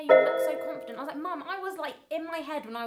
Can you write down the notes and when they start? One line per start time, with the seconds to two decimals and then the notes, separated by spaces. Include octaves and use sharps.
0.09 E4 A#4 C5 D#5 E5 F#5